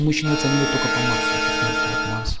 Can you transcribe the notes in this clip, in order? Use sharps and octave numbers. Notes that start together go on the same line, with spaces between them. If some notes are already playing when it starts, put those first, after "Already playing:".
D#3 A3 F6